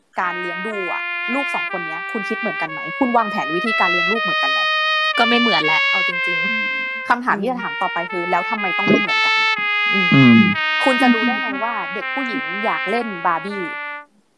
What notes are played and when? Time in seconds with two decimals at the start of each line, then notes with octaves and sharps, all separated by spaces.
0.22 D#4
0.72 F4
1.70 G4
2.68 C#5
3.17 D#5
3.66 E5
4.15 D#5
5.14 D5
5.63 C#5
6.12 C5
7.59 A#4
8.09 A4
8.58 G#4
9.07 A4
9.56 G#4
10.55 D#4
11.53 C#4
12.01 C4
13.00 C#4
13.49 D4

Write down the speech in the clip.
การเลี้ยงดูอะลูกสองคนเนี้ย คุณคิดเหมือนกันไหม คุณวางแผนวิธีการเลี้ยงลูกเหมือนกันไหมก็ไม่เหมือนแหละ เอาจริงคำถามที่จะถามต่อไปคือ แล้วทำไมต้องไม่เหมือนกันๆอืมอืมคุณจะรู้ได้ไงว่าเด็กผู้หญิงอยากเล่นบาร์บี้อืม